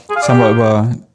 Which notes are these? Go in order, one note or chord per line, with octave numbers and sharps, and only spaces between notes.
G#4
F5
D5
G4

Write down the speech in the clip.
Jetzt haben wir über